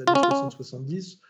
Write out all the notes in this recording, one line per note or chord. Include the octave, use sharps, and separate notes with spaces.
F4
C#4
F4
C#4